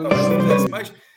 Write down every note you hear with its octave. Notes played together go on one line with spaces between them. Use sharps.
C2 A#2 G3 C5 D5
B4
C5
B4 C#5